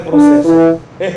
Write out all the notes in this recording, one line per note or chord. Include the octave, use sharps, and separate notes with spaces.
D4
E3